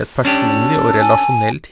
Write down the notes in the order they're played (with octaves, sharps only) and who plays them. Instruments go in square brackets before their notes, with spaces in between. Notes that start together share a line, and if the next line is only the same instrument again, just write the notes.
[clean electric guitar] C#4 D4 G4 [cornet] A4
[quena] G#5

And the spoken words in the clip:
et personlig og relasjonelt